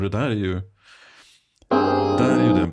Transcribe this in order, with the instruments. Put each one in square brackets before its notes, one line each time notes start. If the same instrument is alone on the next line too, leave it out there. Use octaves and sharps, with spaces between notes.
[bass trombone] G2 [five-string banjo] A#3 C4 [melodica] G#4
[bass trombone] B1